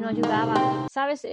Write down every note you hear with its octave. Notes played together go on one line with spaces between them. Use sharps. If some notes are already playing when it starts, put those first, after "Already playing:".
Already playing: G#3
D#3
A#3
C3
C3 C4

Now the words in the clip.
no ayudaba, ¿sabes?